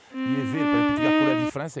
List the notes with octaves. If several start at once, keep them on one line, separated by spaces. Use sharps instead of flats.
C4
D4
D#4